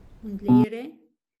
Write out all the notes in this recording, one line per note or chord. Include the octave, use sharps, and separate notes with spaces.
B2